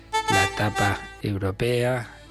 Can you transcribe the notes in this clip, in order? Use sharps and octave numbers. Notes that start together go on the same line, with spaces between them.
A4
A4
G4
G4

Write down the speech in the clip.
la etapa europea,